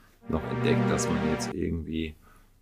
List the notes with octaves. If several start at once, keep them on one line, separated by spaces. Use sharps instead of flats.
B2 G3 A#3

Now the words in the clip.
noch entdeckt, dass man jetzt irgendwie